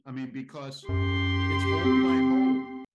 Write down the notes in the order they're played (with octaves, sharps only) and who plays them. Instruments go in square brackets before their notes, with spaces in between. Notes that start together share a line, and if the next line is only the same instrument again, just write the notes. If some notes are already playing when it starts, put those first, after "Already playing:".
[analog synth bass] F#2 [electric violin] G4 C6
[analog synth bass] C4